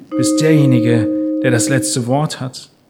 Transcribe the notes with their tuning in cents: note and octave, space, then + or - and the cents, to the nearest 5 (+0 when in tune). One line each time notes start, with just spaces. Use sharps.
D#4 +0 C5 +20